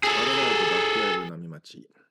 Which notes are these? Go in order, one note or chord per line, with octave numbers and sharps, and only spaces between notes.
G#4 A4